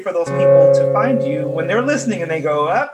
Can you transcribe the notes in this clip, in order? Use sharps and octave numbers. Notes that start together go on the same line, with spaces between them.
C#3 F3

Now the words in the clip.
for those people to find you when they're listening and they go up